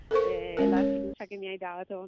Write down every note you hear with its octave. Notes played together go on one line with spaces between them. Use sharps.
A4 A#4 C5 C#6
G#3 C#4 A#4
C#4 C#5